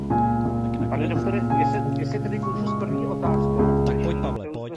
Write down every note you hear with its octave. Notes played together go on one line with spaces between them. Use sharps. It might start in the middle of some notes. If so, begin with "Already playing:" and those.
Already playing: C#2
A#2 G#5
A#2
A#2
A#2
C#3 G#5
C#3
G#3
C#6
G#3
C#6
C#3
C#2
C#2